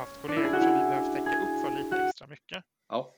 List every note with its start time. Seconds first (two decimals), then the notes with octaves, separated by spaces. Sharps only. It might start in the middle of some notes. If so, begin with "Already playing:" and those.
Already playing: C#4 C#5
0.28 D4 D5
0.36 E4 E5
0.44 G#4 G#5
0.53 F#4 F#5
0.61 E4 E5
1.26 G#4 G#5
1.91 F#4 F#5